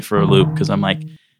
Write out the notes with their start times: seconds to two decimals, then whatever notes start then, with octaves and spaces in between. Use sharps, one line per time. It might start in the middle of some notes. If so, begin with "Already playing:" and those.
0.17 E3
0.28 C#3
0.40 D#3